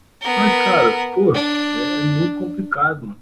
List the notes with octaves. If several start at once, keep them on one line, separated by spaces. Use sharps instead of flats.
B3 A#4
D4